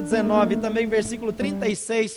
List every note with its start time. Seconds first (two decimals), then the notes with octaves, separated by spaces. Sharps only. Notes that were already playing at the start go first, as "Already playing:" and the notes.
Already playing: D4
0.11 A#3
0.23 A3
0.33 A#3
0.55 A3
1.41 G3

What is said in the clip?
19, e também versículo 36,